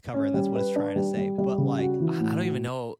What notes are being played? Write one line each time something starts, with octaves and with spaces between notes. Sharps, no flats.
C#4
G3
B4
D4
G3
G3
G3
C#3
F#4
E3
A2
F#4